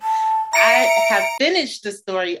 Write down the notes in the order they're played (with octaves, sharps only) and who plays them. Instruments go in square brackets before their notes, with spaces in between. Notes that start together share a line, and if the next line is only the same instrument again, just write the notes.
[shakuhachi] A5
[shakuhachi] E5 [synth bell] A#5 C#7 D7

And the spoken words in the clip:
I have finished the story.